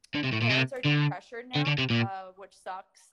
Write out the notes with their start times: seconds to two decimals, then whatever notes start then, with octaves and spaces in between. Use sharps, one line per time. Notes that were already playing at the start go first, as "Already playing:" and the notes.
0.15 D3
0.24 C3
0.33 A2
0.42 A#2
0.50 C3
0.85 D3
1.55 D3
1.67 D3
1.78 C3
1.90 A#2